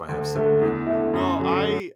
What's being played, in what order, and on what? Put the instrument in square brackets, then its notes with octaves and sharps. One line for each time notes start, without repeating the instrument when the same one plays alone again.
[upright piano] D2
D3 A3
E2
D3 A3 E4
F#2
D3 F#3